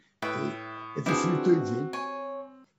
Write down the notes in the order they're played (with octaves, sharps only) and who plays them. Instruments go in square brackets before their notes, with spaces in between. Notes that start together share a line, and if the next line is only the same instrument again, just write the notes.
[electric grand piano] A2 [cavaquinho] B4 E5 G5
[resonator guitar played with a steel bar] F3 D4 B4 [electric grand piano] C4 [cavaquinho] E4 G#4 [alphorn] F#4
[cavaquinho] C#5 [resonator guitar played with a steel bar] G#5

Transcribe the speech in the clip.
э,– это святой день,